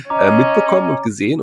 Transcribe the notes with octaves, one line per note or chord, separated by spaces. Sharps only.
C#4 D#5 A#5 D6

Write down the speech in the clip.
äh, mitbekommen und gesehen.